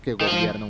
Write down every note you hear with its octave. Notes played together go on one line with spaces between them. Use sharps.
D#3
F3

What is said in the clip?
que gobiernan